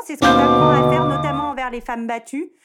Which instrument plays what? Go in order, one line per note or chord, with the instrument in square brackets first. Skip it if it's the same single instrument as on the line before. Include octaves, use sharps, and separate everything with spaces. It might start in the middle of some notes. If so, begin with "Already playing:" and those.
[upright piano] D#2 F5 G6 [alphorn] B2 [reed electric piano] C#4 C5 [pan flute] D6
[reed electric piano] D3 D#5